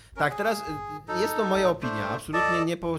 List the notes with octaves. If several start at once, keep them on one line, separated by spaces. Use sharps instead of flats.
C#4 A#4
G#4
D#4 A4
A3 D4 C5
A4 D5 D#5 A5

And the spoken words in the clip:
tak, teraz e, jest to moja opinia. Absolutnie nie